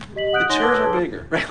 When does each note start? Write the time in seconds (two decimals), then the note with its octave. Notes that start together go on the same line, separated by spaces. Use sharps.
0.15 G4 D#5 B6 F#7
0.33 F#5 D#6 F#6 G6 D7
0.49 D#4 C#5 G#5 C6 A#6 G7
0.62 B4 A5 D6 E6 F#6 G#6
0.81 D6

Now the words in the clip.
The chairs are bigger, right?